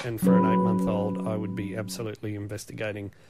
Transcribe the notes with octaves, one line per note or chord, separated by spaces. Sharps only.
F#3 C#4 B4